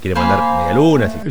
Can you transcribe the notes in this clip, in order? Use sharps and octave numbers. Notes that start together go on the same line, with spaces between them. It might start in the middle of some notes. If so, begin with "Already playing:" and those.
A#3 C5 F5 G#5 B5
A3